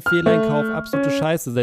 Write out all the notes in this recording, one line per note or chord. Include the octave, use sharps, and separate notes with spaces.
F6
A3
C#4